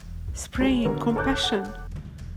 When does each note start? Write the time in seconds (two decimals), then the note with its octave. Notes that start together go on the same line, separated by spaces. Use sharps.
0.61 G#3 C#5
0.85 B2 D3 A#4
1.16 A4 C#5 D6 F#6 G6
1.43 F#5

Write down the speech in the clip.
spraying compassion.